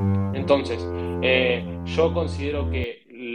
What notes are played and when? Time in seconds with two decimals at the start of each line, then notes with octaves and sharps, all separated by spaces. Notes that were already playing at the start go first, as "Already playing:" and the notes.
Already playing: G2
0.36 F2
1.65 F2
2.52 E2